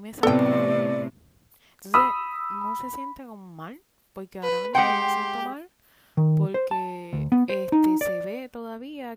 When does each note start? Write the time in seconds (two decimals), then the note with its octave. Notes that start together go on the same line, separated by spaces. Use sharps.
0.23 A2 C3 B3 A4 D5 G5
1.94 B5 D#6 E6
4.43 B4
4.75 G#3 G4 F#5 G5 C6
6.17 D#3
6.54 C5
6.71 A5
7.13 D2
7.32 B3
7.49 C5
7.72 D#4
8.01 D5